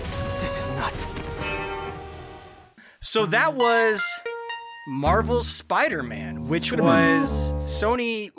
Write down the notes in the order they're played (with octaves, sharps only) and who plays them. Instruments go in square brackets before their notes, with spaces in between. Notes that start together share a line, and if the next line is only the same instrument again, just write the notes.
[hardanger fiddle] C#5
[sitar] G2 G3
[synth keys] D#3
B5
F5
A#4
A#5
D#2
[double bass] D#2
C#4
D2